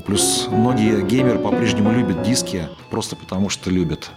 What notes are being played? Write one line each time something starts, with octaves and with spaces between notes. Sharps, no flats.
F4
C#2 F#4
B2
C#2 F#4
C#2
F#3 F4
C#2
F#3 D4
B2
F3 B3
B1
B1 B3
F3
B1 C#4
F3